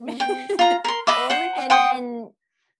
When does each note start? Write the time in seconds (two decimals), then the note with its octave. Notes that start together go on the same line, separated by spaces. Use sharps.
0.20 G5
0.59 F4 A#5
0.84 A#4 C6
1.07 B4 D#5 E5 D6
1.30 C5 F#5
1.70 F#5 G5 C6 D#6